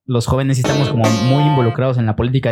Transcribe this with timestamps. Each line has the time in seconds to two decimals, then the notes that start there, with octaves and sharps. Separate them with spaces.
0.64 G#1 A3 D#4 A4
1.04 F3 C#4
1.36 A5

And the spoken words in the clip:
los jóvenes estamos como muy involucrados en la política.